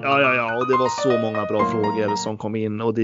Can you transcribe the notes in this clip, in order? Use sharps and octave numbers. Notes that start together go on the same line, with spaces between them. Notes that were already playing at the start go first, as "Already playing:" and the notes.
Already playing: A#2 A3
D#6
D6
F#6
D#6
C6
A#5
D5
D#5
D#5
A2 F#3 A#3 C6
A#5
A#5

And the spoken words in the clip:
Ja, ja, ja, och det var så många bra frågor som kom in och det